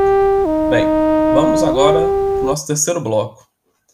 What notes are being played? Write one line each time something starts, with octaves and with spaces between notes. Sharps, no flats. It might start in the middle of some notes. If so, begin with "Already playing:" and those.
Already playing: G4
D#4
G4